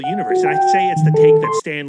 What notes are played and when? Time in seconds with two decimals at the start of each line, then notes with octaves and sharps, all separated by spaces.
0.04 F#5
0.30 F#4
0.46 G5
0.96 D#3
1.14 A4
1.44 C6